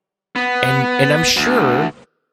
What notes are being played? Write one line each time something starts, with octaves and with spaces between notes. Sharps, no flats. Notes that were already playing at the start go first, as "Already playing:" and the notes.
B3
D2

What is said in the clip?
And and I'm sure